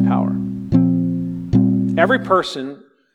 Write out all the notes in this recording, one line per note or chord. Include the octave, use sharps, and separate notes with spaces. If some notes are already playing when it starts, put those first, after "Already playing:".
Already playing: A#2 G3 C4
A#2 F3 C4
A#2 G3 C4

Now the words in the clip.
power. Every person